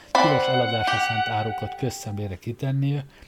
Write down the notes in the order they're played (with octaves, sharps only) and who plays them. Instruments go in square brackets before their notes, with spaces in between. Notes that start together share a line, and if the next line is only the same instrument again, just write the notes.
[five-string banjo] C4 D5 B5 [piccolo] F#5
[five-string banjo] G4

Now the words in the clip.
tilos eladásra szánt árukat közszemlére kitenniük,